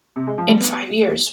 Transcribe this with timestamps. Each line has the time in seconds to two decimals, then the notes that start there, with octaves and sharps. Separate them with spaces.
0.16 C3
0.27 G#3
0.38 F3
0.49 G3
0.60 B3